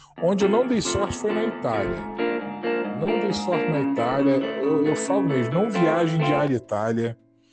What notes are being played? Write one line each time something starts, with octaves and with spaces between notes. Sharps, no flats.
E2
C3 F3 A3
E2
C3 F3 A3
E2
C3 F3 A3
E2
C3 F3 A3
G#2
F3 A#3 D4
G#2
F3 A#3 D4
G#2
F3 A#3 D4
G#2
F3 A#3 D4
C#3
E3 A3
C#3
E3 A3
C#3
E3 A3
C#3
E3 A3
E3
A3 C4 F4
E3
A3 C4 F4